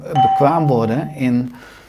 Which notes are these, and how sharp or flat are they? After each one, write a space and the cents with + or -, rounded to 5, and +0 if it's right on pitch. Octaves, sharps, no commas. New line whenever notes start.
G5 -25